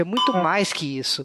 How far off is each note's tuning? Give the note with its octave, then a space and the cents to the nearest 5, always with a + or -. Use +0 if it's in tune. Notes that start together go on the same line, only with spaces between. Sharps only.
B5 +35 D6 +0